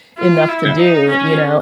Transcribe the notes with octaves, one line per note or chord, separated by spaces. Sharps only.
F4
E4
D#4
C#4